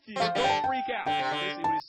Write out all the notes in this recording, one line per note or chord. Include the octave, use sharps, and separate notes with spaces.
C4
F3 A3 F5
D3 G3
G5
A5
G5
D3 G5
C3
D3
A5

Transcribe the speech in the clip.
you, don't freak out. That's basically what he's